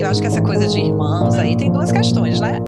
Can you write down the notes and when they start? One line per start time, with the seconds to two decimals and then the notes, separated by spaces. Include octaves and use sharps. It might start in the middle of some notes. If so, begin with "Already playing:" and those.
Already playing: A1 D#3 G#3
0.11 G#2
0.32 A1
0.55 G#3
0.77 D#3
1.00 G#2
1.21 A#1
1.43 A#1
1.66 F3
1.88 A#2
2.11 A#1
2.33 A#1